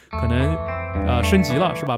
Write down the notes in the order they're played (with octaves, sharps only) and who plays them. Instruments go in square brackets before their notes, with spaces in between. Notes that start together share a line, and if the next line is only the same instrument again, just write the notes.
[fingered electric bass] E2 [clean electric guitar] A3
[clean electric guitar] E3
[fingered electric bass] F2
[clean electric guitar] C4
[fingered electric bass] E2 [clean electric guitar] G2
[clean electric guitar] A3
E3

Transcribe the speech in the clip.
可能啊升级了，是吧？